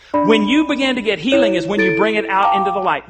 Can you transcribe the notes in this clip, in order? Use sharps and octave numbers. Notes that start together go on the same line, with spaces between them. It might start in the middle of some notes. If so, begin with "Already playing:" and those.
D4 D5 B5
E4 C#5 E7
E4 A4 A6 D7
F5 G5 A5 A#5 D6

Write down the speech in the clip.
When you begin to get healing is when you bring it out into the light.